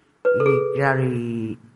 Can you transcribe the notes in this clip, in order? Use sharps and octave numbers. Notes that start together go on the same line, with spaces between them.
B4
A4
G#4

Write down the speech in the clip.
Y claro, y,